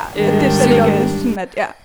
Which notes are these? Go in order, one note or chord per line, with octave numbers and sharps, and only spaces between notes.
G#2 D#3 G3 D4